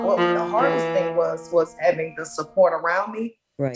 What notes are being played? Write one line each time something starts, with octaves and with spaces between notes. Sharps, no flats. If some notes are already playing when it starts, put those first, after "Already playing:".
Already playing: A#3
F3
E3